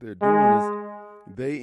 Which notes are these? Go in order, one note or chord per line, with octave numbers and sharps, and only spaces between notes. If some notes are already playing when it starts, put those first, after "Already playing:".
G#3